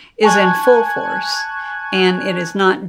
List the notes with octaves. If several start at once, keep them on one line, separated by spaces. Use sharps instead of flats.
G#5 A5 C#6 F#6 G#6